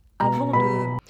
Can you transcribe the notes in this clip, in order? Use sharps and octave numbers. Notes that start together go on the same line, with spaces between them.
B2 A#5
B2 B5